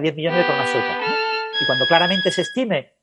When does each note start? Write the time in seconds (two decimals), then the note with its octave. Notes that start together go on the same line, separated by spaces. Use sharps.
0.29 B3 G4
1.02 A4 F6
1.54 G#6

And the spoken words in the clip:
10 millones de coronas suecas. ¿no? Y cuando claramente se estime